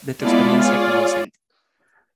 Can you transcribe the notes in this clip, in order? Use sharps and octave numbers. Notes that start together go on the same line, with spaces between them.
G#3 B3 E4 F4 A4 D5
F4 G#4 C#5 D5